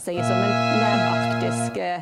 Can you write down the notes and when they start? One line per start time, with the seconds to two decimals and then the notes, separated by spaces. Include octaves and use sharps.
0.17 A#2 E5 F5 G#5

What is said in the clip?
seg som en nærarktisk